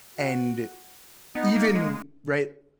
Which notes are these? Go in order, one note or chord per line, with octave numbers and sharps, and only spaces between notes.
F#4
B3 D#4
A#3
G#3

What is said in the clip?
and even right